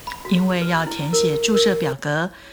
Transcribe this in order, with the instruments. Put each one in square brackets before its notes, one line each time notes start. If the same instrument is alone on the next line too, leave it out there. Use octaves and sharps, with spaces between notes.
[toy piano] B5
F#4
G#4
B4
E4
A#4
A#4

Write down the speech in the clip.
因为要填写注射表格，